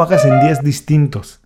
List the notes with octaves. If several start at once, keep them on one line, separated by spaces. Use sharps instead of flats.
D5
D#5
F5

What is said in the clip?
hagas en días distintos.